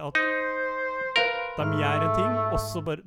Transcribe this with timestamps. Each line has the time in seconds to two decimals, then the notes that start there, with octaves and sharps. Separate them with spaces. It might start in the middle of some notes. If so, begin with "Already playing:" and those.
0.15 D#4 C5
1.16 A#4 B4 F5 C6
1.59 G#2 A3 F6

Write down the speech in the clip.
at de gjør en ting, og så bare